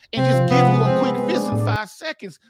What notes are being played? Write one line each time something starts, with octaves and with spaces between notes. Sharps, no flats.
C3 C4
F3
C3 B3
G#3
G#3 C4
B3
G#3
D4
A2